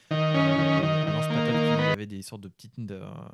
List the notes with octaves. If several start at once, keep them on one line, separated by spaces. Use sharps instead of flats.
D#3
C#4
D#3
D#3
D#3
A#3
D#3
B3